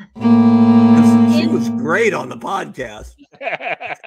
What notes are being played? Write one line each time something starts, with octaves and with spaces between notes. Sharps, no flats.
A2 A#3